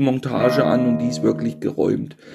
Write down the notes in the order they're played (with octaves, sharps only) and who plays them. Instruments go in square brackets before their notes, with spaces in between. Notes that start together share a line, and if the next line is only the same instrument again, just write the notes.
[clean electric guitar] D#2 D#5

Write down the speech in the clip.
Montage an und die ist wirklich geräumt.